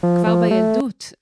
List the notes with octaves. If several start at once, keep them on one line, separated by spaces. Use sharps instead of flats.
F3
F3
A3